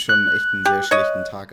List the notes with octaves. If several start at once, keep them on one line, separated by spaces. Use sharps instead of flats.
F#6
G4
C#5 D#5